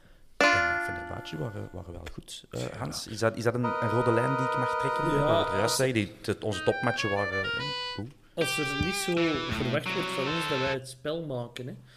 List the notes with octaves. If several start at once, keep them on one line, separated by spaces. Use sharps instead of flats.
D4 F4
A#4 B4 D#5
D#4
G5
C#5
D5
D5
A#4
B4
G4
E3
A2
C2 F#3
A4 C5